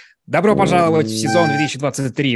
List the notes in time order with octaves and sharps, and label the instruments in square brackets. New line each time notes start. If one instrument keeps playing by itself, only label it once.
[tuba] C#2
A2
[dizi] G5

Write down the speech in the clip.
Добро пожаловать в сезон 2023.